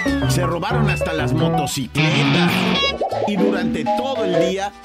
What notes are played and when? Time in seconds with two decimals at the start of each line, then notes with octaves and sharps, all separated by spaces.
0.06 C#4
0.22 C2
0.43 C#6
0.71 D2
0.89 E7
1.01 C#5
1.19 B1
1.40 E3
1.54 F#5
1.99 D#3
2.11 D2 C#3
2.34 F3
2.48 A#2 F#3
2.75 C#5
3.15 C#5 D5
3.37 A3 C#4 D#4 B4
3.59 A#3
3.86 D#5 G#5
4.15 D4 A#4 E5
4.32 E4 B4 C5 E5 F5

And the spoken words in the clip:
Se robaron hasta las motocicletas. Y durante todo el día